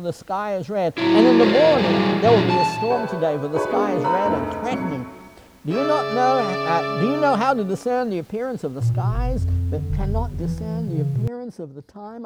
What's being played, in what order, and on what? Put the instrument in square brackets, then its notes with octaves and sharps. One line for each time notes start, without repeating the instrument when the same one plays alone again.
[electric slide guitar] F#3 E4
F#4 G4 A#4 C5 C#5
E2 C#3 A#4 D5
E3 F#3 G3 G#4
A#2 E3 F#3 C#4 D4 G#4
A5
[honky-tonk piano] G4 B4 C#5 E5
D#4 F#4 G#4 B4 C#5
G#3 A#3 B3 D4 F4
B4 C5 A#5 B5 E6 F#6
F1 D2 D3 D#4
C3 F#3 C#7
[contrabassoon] C#3 [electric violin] D5 E5
[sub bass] A#2
B2
G1
F2
D3
E1
E2
E3
C#3
B2